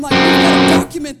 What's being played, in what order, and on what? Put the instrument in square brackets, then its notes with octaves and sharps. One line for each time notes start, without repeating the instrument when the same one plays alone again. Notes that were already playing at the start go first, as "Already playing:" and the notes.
[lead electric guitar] F#2 C4